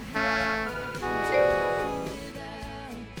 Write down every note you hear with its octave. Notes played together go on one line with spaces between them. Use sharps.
A3 C#4 F5 G#5
D2 B4 F6
B2 E3 G3 F#4 G#4
C5 D5